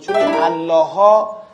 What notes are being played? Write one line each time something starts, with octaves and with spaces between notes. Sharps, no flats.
G4
E5
D4
E4
A#4